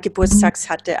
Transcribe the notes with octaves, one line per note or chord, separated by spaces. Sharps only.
G3
G#3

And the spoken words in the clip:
Geburtstags hatte.